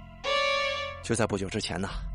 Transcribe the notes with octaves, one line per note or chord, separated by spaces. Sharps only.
C#5 D5